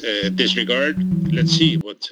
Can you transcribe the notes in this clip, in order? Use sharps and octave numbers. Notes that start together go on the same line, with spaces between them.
F#3
F#3
E3
D#3
E3
E3